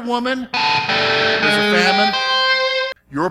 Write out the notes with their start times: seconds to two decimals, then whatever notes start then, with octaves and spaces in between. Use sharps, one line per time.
0.54 B3 A4
0.89 G3 A3
1.42 G#3
1.87 G4
2.13 C5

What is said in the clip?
woman, there's a famine, you're